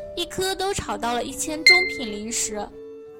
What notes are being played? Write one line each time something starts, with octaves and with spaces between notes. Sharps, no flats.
C7